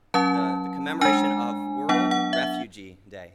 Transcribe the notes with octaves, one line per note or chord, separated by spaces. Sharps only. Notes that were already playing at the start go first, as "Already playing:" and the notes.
F#3 C#4 A5
G#3 D4 G#5
F#3 B3 D4 F#5
F#5
E5